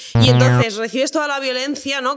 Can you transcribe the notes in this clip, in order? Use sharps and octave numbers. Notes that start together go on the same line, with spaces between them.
A#2
A2
B2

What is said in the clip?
y entonces recibes toda la violencia, ¿no?